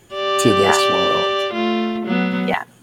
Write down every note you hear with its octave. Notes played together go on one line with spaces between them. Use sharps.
G4 D5
A3 F4
F#3 B3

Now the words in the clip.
to this yeah. world. Yeah.